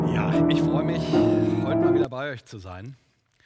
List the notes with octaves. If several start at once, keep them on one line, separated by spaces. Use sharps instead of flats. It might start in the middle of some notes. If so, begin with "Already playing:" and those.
Already playing: E1 D#2 D3 F#3 D#4
D4 E4
A#1 A2 F3 D#4 F4
E4
F4